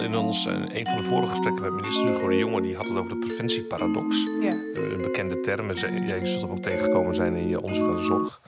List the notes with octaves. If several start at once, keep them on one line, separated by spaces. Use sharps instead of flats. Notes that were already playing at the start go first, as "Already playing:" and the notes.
Already playing: F#3 A3 C4 D#4
F5
F#3 C4 F#4 F#5
F#5
A#5
D#6
A3 C#4 F#4 C#6
D#5
C5
A#4
A#3 F4
A4
A3 C4 D#4
A4
A4
C4 F#4 A#4
C5
F#3 A#3 F4
C5
C5
A3 D#4 F#4 C#5
A3 D#4 F#4 D#5
C#6
D#6
C#6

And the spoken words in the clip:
In ons, eh, een van de vorige gesprekken met minister Hugo de Jonge... die had het over de preventieparadox. Ja, Een bekende term. Jij zult hem ook tegengekomen zijn in je onderzoek naar de zorg.